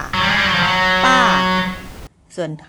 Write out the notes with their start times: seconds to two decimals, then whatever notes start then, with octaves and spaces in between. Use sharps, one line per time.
0.14 F#3
0.21 G3
0.30 G#3
0.37 G3
0.46 F#3
0.54 F3
0.63 F#3